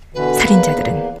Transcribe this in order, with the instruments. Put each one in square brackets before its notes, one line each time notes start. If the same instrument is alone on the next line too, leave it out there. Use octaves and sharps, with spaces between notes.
[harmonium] B2 D3 E3 [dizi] B4
[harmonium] E2 A#3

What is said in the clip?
살인자들은